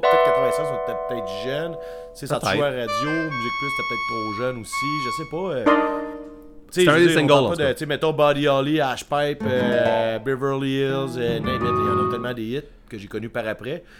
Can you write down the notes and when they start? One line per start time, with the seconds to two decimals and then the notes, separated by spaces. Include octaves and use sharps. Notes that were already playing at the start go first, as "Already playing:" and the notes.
0.03 B4 D5 E5 F#5 C6
2.87 D5
3.06 C5
3.32 C#6
4.73 C#6
5.66 D4 D#4 A#4 D5 D#5 C6
9.40 G#2 A3
9.56 E3 G#3 B3 D4 D#4
9.72 D#5
9.85 B4 C5 E5 F#5 A5
10.90 E3
11.28 D3 F#3
11.44 A#1 F2 G#3 A#3 D5
11.61 F#2 A2 C#3 E3 C#4 D#4 F#4 D#6
11.85 C3 G#3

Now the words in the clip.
Peut-être 85, on était peut-être jeune. Tu sais, ça jouait à la radio, Musique Plus, c'était peut-être trop jeune aussi, je sais pas. euh. C'est un des singles, tu sais, mettons Body Holly, Ashpipe, euh, Beverly Hills, euh, name it, il y en a tellement des hits que j'ai connus par après.